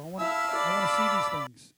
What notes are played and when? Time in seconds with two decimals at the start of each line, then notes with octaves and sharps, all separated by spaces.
0.19 E4 E5 F5 A5 E6
0.52 D5 B5